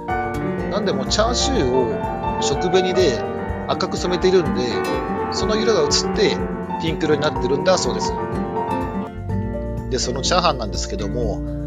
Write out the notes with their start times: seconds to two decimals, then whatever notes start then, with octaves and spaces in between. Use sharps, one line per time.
0.08 A#2 F#5
0.25 A#2
0.41 F#3
0.58 A#3
0.75 A#2
0.91 A#2
1.07 A#2
1.24 A#2
1.40 A#2 G5
1.57 A#2
1.73 A3 A5
1.90 C2
2.00 A5
2.07 A#2 G5
2.23 A#2 A5
2.34 A5
2.39 A3 G5
2.56 A3 F#5
2.72 A#3 F#5
2.89 G2
2.95 D#5
3.06 G3
3.17 G4
3.22 A#3
3.39 G2
3.55 G2
3.72 D#3
3.89 D#3
4.05 D#2
4.22 C4
4.38 D#2
4.54 D#3
4.71 D#2 F#4
4.87 D#3 A4
4.93 G4
5.04 C4
5.15 A4
5.21 D#2
5.37 A3 F#4
5.54 D3
5.59 F#4
5.71 D2
5.81 A4
5.87 F#3
6.03 F#3 G4
6.20 F#3
6.25 A4
6.36 A3
6.52 A3
6.70 C4 A5
6.86 F#3
7.02 A2
7.19 C4
7.35 F#3
7.52 F#3
7.68 A2
7.85 F#3
8.01 A3 A#5
8.18 A#2
8.34 C4
8.51 A3 A#5
8.68 A#2 A5
8.84 A#2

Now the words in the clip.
なんでもチャーシューを食紅で赤く染めているんで、その色が映ってピンク色になってるんだそうです。で、そのチャーハンなんですけども、